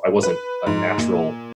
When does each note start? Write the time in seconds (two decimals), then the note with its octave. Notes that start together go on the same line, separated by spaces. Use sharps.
0.23 B4
0.66 G#2
0.98 A#2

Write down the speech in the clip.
I wasn't a natural,